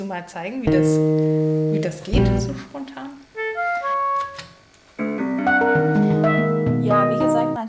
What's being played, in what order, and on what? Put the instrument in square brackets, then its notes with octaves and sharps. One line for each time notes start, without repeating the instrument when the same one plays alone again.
[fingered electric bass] D#3
A#1 B2 G3
[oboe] A4
F5
C#5
[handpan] F#5
A#4
D#3
G#3
D#3
E5
A#3
B2
D#5
D#4